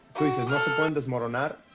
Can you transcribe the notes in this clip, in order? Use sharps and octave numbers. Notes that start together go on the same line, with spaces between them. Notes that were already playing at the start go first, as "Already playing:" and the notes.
F#4
A4 F6